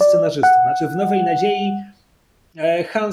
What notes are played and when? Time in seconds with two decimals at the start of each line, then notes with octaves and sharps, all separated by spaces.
0.01 D5
0.43 F#5